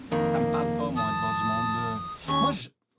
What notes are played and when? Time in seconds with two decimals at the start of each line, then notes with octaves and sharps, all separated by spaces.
0.12 F2 D#3 A#3
0.96 A5 D#6
2.28 D#2 C#4 C#6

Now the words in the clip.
ça me parle pas, moi, de voir du monde. Là. Moi, je,